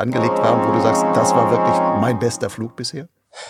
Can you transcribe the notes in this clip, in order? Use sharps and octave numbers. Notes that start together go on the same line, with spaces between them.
F3 G#3 C4 C#4 D#4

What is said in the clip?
angelegt waren, wo du sagst, das war wirklich mein bester Flug bisher?